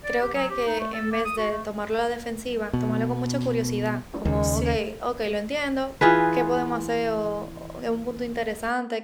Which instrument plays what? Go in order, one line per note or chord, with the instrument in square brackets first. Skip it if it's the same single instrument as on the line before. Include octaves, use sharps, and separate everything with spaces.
[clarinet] D5
G4
F#3
G4
D#4
A3
A4
A#3
D#6
F#4
A3
[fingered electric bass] B2
D#2 C#3
[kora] E3 F4 G#4 B4